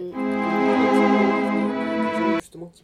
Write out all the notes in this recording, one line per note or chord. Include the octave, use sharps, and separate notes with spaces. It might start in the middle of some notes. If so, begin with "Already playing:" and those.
G#3 C4 E4 G#4 C5
A3 E4 B4